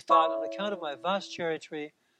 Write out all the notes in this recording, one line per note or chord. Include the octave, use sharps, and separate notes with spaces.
E4 C#5